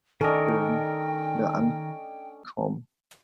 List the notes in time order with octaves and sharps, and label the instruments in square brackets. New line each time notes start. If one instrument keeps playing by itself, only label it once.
[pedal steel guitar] D#3 A#4 [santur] C#4 D4 D#5 [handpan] A4 [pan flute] G5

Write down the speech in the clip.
wieder ankommen,